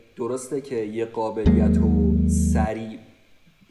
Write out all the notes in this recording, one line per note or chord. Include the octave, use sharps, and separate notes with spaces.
D#2 F#3 G#3 A#3